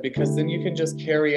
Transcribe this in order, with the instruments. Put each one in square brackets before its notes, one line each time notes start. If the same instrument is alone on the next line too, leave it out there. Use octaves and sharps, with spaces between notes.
[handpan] D3 A3 E4 G4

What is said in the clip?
because then you can just carry